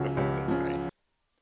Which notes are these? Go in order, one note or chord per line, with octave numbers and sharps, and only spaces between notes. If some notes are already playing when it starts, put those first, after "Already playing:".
Already playing: C#2 C#3 F3 F#4
C#2 G4
C#3 F3